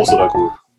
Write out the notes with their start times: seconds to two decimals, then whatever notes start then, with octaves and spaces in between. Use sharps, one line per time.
0.08 F#5
0.19 G#5
0.35 A5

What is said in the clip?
おそらく、